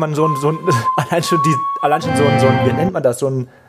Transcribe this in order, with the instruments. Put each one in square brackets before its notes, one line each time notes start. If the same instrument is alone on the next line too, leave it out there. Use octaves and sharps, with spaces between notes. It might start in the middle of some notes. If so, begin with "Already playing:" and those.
[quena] C6
C#6
[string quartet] F#2 A#2 C4 [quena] G5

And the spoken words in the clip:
man so ein, so ein, allein schon die, allein schon so ein, so ein, wie nennt man das, so ein